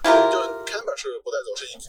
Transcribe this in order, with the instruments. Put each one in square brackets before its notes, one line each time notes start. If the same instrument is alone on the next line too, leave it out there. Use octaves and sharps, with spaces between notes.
[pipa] E4 F4 G4 A#4